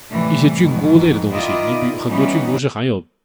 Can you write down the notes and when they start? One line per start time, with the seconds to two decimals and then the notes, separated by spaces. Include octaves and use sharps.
0.11 A2 C3 E3 G3
0.61 F2 G#2 B2 D#3
1.31 D#3 E4 F4 D5 D#5
2.08 E3 G3 B3 C#4 D#4